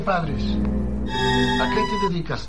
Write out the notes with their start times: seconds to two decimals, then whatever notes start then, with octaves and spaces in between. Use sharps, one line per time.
0.15 B1 G#2
1.10 C2 B3 G4 A5 G#6 A#6
1.69 B5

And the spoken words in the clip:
padres? ¿A qué te dedicas